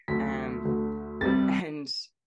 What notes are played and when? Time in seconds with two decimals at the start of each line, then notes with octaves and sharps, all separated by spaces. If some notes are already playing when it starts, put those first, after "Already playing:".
0.08 D2 D3 F#3 A3 B6
0.65 D2 D3 A3
1.21 C2 C3 G3 A6